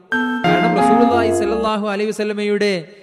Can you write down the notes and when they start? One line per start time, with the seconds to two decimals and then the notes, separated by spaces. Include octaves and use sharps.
0.12 B3 A4 G6
0.44 F3 D#4 G#4 F5
0.78 A#3 C4 G#4
1.11 F#2 F4
1.42 C2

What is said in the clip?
കാരണം റസൂലുല്ലാഹി സല്ലാഹു അലൈഹി വസ്ലമയുടെ